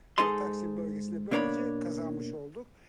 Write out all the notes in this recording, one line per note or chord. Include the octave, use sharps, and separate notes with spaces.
G#2 D#4 G#4 A4 D#5 C6
B2 A#3 D4 C5 C#5 B5